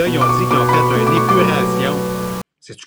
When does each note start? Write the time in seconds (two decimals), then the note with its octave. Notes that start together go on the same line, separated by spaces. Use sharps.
0.06 B2
0.21 D6
0.29 C#6
0.51 B2 D6
0.69 B5
0.73 C#6
0.95 A3
1.07 D6
1.17 C#6
1.29 D6
1.40 F#3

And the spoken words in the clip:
là, ils ont dit qu'ils ont fait une épuration. Sais-tu